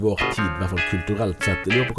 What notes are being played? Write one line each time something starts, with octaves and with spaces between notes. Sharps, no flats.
G1 B2 F4 D#5 E5
F3 C4 C#5
D4 G#4 E5 G#5
C#4 A4
E4 G4 G#4 C5 D5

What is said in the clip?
vår tid, i hvert fall kulturelt sett. Jeg lurer på